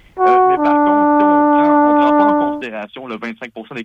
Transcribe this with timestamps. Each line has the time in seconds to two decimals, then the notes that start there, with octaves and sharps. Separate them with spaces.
0.19 F#4
0.57 D4